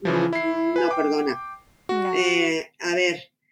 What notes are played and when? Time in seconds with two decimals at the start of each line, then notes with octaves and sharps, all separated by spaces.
0.05 C#3 E3 F3
0.33 E4 C7
0.76 B4 G#5
0.91 G5 D6
1.89 F#4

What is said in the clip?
Mm, no, perdona. No. Eh, a ver,